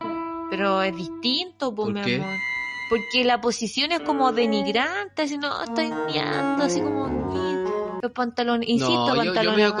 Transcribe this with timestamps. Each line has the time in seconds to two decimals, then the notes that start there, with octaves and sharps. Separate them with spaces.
0.01 E4
2.22 B5 C7
3.99 D3
4.40 C#4
5.65 A#3
5.90 D#3
6.07 D3
6.32 C#4
6.57 F3
6.74 G#2
7.03 D2
7.17 F#2
7.34 F#3
7.65 G#3
7.85 F#3